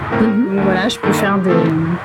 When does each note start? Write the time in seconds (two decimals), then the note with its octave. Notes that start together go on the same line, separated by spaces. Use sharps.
0.12 A2 A3 C4 A#4
0.57 D2 D3 A3
1.03 G2 D#3 A#3 A4
1.26 G4
1.49 F3 A3 C4 A4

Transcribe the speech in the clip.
Mhm. Donc voilà, je peux faire des,